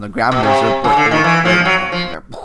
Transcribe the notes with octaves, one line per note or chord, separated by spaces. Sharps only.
B2
C3
C#3
D3
D#3
E3
F3
F#3
F3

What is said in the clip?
the Gramblers. It worked. It worked great on them. They're-